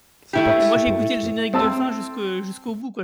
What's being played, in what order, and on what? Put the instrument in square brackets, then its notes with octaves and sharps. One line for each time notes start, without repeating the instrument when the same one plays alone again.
[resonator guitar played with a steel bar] A3 E4 G4
[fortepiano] C4 A5 E6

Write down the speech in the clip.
Ça Et moi, j'ai écouté le générique de fin jusqu'au jusqu'au bout, quoi.